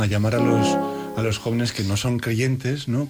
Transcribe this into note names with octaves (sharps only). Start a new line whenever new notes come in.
G#2 F3 G#3 C#4